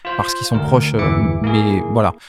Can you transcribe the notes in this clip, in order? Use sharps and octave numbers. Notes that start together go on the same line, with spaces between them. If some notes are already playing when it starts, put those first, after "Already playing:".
F4 C5
D2 A#4
G1 E2 E3 E5 D6 C#7
A#3 E4 G#4